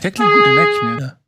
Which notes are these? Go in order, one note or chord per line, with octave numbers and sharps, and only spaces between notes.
G#4